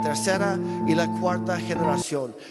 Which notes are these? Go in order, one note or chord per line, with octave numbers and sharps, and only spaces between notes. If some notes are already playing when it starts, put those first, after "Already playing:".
Already playing: A2 A5
F3
A2
A2
F3 A5
A#5